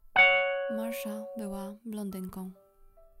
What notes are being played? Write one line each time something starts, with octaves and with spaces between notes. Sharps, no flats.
C#5 F#5